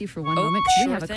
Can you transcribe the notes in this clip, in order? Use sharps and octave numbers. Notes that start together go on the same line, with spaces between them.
C#6
F#5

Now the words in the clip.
you for one Oh, moment because we have a thing.